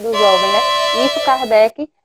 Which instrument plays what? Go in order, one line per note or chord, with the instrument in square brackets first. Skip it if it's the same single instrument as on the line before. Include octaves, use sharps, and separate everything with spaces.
[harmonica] D5 [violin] E5 [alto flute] C6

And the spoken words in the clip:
e do jovem, né? E isso Kardec